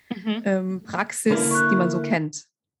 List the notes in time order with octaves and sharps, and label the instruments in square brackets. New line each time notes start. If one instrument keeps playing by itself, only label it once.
[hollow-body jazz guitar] D3 A#3 E4
[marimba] C#6 F#6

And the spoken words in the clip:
mhm. ähm, Praxis, die man so kennt.